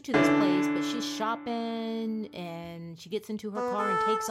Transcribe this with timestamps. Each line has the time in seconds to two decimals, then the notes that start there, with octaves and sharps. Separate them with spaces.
0.14 D3 E3 C#4
3.56 B3
3.79 A4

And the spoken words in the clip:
to this place, but she's shopping and she gets into her car and takes